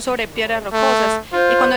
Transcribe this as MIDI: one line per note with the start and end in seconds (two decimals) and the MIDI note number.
0.73 1.19 57
1.33 1.67 65
1.33 1.72 72